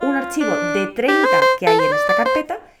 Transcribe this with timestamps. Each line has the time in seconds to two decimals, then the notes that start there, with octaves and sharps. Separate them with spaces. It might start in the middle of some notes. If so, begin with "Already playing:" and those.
Already playing: F4
0.41 D4
1.08 G4
1.25 C5
1.42 C5
1.67 A4
1.79 C5
1.92 D5
2.09 D5
2.25 C5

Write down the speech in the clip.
un archivo de 30 que hay en esta carpeta